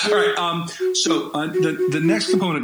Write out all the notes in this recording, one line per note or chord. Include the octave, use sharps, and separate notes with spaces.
G#4
F#4
E4
F#4
F#4
E4
F#4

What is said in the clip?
All right. Um, so uh, the the next component.